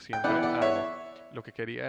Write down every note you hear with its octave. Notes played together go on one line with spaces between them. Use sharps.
G5
E3 B3 E4 D5 F#5
D5 F#5
C#5 E5